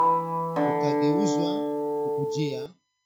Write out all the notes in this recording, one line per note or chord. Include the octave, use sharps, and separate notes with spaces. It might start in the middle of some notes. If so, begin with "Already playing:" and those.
Already playing: E3
D3